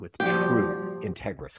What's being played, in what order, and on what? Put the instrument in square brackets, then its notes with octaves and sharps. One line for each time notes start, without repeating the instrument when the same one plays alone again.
[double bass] F#1 F3 [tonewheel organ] G3 F#4 D5 [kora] G4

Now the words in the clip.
with true integrous